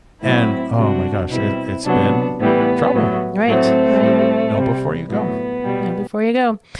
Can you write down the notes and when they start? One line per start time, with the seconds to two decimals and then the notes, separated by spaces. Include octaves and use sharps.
0.22 A2 F#3 C4 E4
0.76 C3 G3 D4 F#4
1.30 B2 G3 C4 E4
1.85 C3 F#3 B3 D4
2.39 A2 E3 G3 B3
2.93 A2 F#3
3.47 A2 F#3 A3 C4
4.01 A2 G3
4.55 C3
4.61 G3
5.09 A2 F#3 B3
5.65 B2 G3